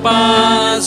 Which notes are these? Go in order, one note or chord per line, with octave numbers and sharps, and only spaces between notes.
A#3